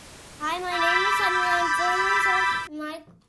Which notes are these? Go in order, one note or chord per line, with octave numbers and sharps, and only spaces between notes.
B5 D6 E6 G6 A6 B6